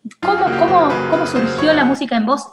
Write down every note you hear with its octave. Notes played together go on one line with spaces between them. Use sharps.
F#2 F4
F#4
C#3 F#3 A#3
G4
F#2 C5
C#3 F#3 A#3 B4
F#2 B4
C#3 F#3 A#3 C5
F#2 C#5
F#5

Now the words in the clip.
¿cómo, cómo, cómo surgió la música en vos?